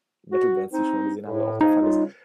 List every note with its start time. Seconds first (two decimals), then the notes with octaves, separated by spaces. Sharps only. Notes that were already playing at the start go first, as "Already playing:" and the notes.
0.32 F#4
0.72 C4 D#4
1.26 A2
1.61 F3 A#3 D#4 G#4
1.82 C#3 G3 F4